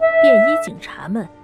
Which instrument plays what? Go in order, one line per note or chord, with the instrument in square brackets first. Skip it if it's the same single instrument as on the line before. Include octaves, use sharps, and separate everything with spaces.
[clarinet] E5